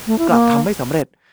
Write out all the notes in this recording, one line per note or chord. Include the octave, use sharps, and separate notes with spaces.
A3
E4
A#3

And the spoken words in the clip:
กลับทำไม่สำเร็จ